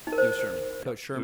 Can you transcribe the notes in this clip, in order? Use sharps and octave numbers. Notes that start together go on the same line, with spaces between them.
D#4
A#4
C5